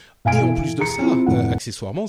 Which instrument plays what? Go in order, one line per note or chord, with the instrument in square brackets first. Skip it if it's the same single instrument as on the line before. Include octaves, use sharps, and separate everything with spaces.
[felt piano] B2 F5 G#5 D7
E3 A4
G#4 A#5 C#7
F3 C4 E4 F4
F1 A2 F#5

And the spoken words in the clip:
Et en plus de ça, euh, accessoirement,